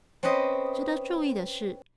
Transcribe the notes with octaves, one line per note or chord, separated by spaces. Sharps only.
C4 C#4 B4 C5 D#5